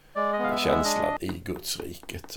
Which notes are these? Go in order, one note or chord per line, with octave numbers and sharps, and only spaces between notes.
G#3 D5
D#5
B3 F5
E5
G#3
E5
D4 D#5